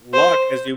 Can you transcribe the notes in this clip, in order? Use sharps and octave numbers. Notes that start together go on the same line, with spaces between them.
C5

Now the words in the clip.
luck as you